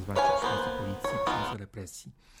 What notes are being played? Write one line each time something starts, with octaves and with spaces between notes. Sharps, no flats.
B4 C#5 F5 F#5 G#5
A#3 B3 C5
C#5
G#3 B3 D#4 F4